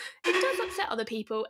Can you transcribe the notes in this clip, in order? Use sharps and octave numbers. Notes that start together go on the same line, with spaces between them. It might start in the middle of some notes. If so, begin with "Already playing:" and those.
F4
F#4